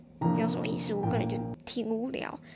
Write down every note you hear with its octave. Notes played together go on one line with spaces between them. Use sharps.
F1 F2 D3 A#3 A#5
A#1 A#2 A#3 G5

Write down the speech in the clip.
没有什么意思，我个人觉得挺无聊，